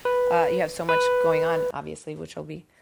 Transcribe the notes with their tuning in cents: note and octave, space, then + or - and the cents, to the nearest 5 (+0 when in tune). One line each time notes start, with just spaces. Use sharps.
B4 +0
B4 +5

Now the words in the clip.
uh, you have so much going on, obviously, which I'll be